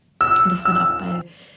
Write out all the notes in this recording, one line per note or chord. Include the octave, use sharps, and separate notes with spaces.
E6
E6